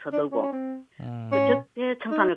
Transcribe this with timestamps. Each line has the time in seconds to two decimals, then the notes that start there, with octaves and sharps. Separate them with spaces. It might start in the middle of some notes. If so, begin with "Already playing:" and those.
0.13 D4
0.32 C#4
0.43 C#4
0.53 C4
1.32 C#4
2.11 D#4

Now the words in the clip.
서들고 음. 그 적대 청산을